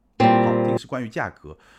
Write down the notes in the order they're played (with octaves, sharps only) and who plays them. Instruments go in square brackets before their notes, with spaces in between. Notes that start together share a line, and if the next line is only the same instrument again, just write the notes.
[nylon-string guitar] A#2 G3 C4